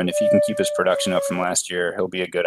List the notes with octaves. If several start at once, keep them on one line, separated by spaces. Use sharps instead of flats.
D5
C#5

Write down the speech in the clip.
And if he can keep his production up from last year, he'll be a good